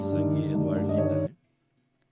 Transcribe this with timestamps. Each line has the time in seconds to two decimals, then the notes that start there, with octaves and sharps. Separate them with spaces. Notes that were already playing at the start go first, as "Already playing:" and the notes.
Already playing: G2
0.12 D#3
0.33 D#3
0.55 G2
0.77 G2
0.89 D#5
0.98 D#3 C#5